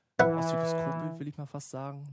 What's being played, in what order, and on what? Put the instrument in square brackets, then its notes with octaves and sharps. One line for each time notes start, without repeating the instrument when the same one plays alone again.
[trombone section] E3 [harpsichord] B4 E5 F#5